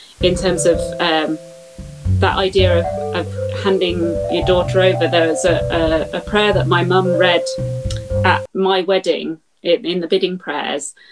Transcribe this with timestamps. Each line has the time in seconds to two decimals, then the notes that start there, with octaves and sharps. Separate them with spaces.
0.21 D3 C5
0.34 E3
0.39 B4
0.48 D3
0.56 B4 D5
0.73 E3 C5 E5
1.78 D3
2.05 F#2
2.32 E2
2.58 F#2 D5
2.71 E5
2.84 G2 D5 F#5
2.97 A4
3.26 B4
3.37 C5
3.55 B4
3.72 A4
3.89 G2
4.02 B4 D5
4.15 A2 B4 D5
4.24 E5
4.28 D5 F#5
4.37 A5
4.42 C3 E5 G5
4.50 B2
4.57 A2 D5 F#5
4.65 B2
4.77 D5 F#5
4.94 E5 G5
5.12 D5 F#5
5.29 C5 E5
5.47 B2 B4 D5
5.61 B2
5.73 B2
5.81 C3
5.87 D3
6.00 E3
6.27 D3
6.53 C3
7.05 C5
7.14 D5
7.23 C5
7.58 B2
7.85 A2
8.10 G2 C5